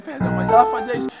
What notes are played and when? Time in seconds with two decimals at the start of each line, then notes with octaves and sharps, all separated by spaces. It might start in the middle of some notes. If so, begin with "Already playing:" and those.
0.20 B1
0.49 A4
0.78 G5
0.94 C3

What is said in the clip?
perdão. Mas ela fazia isso.